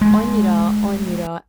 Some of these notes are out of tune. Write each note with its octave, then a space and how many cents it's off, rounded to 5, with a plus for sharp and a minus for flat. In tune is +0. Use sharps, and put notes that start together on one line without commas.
G#3 +20